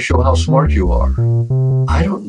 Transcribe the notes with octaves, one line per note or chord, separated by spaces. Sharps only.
E2
E2
D#3
D2
A#1
C2
A#2
C3
C3
D#2